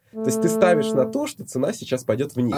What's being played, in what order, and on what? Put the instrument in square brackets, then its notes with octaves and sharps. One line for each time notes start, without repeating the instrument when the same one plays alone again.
[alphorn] A3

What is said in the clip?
То есть ты ставишь на то, что цена сейчас пойдет вниз.